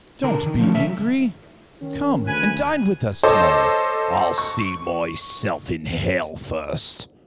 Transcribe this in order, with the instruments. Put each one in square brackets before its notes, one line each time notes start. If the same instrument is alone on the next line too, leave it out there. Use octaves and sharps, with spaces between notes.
[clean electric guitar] D3 D4 A#4
D#3
F3 A3 C#4
C#2 E5
[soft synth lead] D#3 [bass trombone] C#4
[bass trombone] D2 [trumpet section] B4 G#5
[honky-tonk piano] A4 C5 C#5 D#5 C6 D6
C#6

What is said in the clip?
don't be angry. Come and dine with us tomorrow. I'll see myself in hell first.